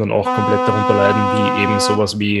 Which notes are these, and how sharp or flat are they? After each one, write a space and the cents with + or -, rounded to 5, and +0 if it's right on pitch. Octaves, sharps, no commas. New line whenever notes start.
B3 +40 B4 +30